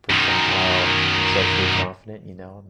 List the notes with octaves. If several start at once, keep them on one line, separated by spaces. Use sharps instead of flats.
F#2 D#3